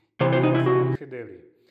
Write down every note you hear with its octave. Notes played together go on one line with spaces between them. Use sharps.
C3 E3 C5
C5
D#4
E4
F#4